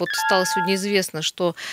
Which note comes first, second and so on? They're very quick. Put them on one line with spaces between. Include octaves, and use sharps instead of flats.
A6 G#6 F6 A5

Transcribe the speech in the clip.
Вот стало сегодня известно, что